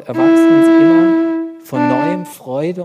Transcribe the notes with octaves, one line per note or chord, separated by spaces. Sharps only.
E4
D4